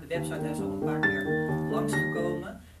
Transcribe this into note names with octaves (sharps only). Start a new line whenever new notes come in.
D#2
D#3 A#3
G2
D#3 A#3
G2 A6
D#3 A#3
D#2
D3 A3
D#2 A#6
D3 A3